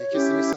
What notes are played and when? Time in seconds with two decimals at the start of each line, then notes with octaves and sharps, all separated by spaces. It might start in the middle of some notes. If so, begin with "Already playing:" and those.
Already playing: C#5
0.12 C#4 E4 G4